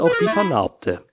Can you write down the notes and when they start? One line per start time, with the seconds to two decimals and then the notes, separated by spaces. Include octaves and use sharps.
0.06 B4
0.12 A#4
0.19 G#4
0.26 A3
0.33 E4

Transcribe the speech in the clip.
auch die vernarbte.